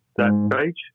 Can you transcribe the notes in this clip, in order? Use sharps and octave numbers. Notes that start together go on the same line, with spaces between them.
G#2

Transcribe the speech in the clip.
that stage,